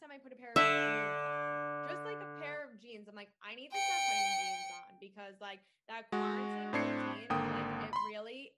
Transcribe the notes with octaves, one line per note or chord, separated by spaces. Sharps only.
D3 E5
G5 C#7
G#3 F#4
A2 C4 D4 G#6 C7 C#7
G#1 D3 A#3 G5 D#6
B5 C6